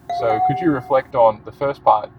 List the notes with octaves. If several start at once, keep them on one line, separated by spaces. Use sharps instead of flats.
F5
G4
F#5